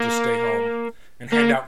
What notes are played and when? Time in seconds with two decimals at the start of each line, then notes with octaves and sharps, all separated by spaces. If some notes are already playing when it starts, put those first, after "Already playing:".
Already playing: A#3
1.33 A#3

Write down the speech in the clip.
to stay home and hand out